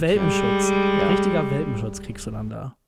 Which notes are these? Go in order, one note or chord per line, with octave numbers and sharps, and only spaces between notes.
G3 G#3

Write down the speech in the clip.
Welpenschutz. Ja. Richtiger Welpenschutz kriegst du dann da.